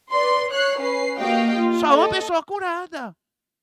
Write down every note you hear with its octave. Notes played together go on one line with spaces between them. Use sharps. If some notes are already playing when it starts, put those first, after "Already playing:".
B4 D5 C6
C#5 F#6 C7
C#4 B4 C7
A#3 F#4 G4 D#5 F5 G5
F4
A4 D#5